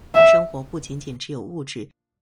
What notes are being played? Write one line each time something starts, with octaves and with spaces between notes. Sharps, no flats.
E5